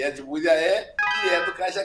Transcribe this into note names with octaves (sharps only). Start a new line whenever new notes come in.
G#5 B5 D#6 E6 G6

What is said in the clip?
é de Muriaé e é do Caja